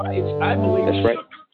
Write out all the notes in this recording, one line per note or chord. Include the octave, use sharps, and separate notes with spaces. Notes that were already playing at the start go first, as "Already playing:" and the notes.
Already playing: G2
D3
G2
A3
G2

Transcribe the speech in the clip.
it's, I believe, That's right.